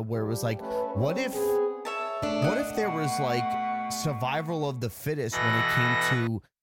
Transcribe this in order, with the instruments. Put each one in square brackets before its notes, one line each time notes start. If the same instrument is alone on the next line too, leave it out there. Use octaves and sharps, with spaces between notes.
[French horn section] F3 G3 G4
A3 C#4 B4
G3 C4 C#4
B3 C4 G#4
[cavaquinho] C#5 E5 A5
[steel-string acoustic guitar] A3 D4
[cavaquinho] D#5 F#5
[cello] B2 A3 [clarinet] F#5
[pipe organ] B2 E3 A4 B4 A#6